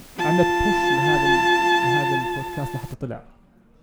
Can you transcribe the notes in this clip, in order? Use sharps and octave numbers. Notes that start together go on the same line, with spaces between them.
F4 A5